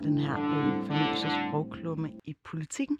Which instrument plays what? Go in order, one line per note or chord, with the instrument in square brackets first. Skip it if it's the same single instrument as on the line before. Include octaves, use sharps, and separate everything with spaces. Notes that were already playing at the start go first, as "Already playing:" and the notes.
Already playing: [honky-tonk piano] A1 G2 D3 A3
[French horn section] D3
[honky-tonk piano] A2 G3 C4 E4
[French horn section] D3
D3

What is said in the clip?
den her øh, famøse sprogklumme i politikken.